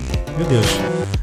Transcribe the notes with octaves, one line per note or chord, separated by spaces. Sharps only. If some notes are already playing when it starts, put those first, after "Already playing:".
F2
D3 E3
F3
F2
F#3